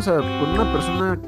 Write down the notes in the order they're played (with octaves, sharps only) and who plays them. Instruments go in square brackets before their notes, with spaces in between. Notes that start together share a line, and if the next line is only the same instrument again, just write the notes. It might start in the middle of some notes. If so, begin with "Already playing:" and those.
Already playing: [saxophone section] F4
[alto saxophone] C4 [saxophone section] F#4